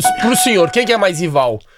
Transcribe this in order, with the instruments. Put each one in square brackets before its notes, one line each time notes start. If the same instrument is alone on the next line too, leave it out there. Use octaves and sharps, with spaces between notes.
[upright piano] F#5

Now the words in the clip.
Pro senhor, quem que é mais rival?